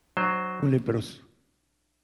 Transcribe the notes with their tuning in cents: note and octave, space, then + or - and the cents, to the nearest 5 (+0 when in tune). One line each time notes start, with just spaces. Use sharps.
F#3 +0 D4 +45 C5 +0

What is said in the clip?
un leproso.